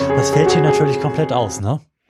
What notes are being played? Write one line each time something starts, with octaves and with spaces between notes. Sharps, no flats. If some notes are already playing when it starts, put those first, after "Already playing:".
Already playing: F2 C#3 C#5
G#4
G#4
F#4
G#4
G#4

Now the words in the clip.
Das fällt hier natürlich komplett aus, ne?